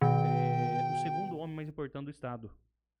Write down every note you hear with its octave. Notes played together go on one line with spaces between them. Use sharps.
B2 D#3 G5